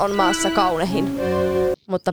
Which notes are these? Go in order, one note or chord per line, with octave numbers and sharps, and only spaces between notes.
E4 F#6 B6
C3 C#4
F#2 F#4 C5 D5